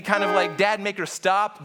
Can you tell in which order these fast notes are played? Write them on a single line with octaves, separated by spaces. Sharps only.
G5 D#4 G#4